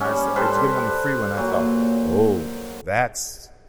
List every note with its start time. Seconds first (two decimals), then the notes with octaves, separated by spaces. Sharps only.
0.01 G3 C#4
0.36 G3 A4 B4 C5
1.37 A#2 F#3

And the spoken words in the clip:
I was, I was getting on the freeway and I thought, oh, that's